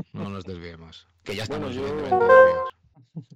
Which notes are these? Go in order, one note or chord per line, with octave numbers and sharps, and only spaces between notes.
F#4
A#4
C5